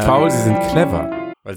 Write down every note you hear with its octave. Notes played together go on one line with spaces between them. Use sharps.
E3
G3
F3
E3
G3
C#4
E4
F4